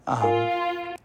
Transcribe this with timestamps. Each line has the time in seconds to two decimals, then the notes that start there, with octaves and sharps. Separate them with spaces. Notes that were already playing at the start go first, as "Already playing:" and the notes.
0.22 F4 A#4 G#5